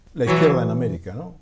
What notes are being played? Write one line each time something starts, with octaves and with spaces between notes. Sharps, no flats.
E3 F#3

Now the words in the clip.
La izquierda en América, ¿no?